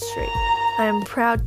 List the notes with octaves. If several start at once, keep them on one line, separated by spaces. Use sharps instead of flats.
A#5